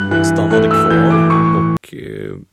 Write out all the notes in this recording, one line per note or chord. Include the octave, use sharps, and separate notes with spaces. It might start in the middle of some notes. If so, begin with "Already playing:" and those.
Already playing: G2 F#6
E3 F#6
A3 F#6
E6
E3 G6
D6
A2 C#6